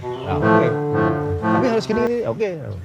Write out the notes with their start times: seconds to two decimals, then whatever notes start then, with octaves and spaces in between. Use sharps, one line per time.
0.02 B2
0.15 C3
0.27 D3
0.40 A2 E3 F3 A3
0.66 D3
0.91 A2 F3 A3
1.41 A2 F3 A3
1.57 B2
1.65 C3
1.90 B2 A3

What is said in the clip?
Nah oke. Nah, tapi harus gini gini oke.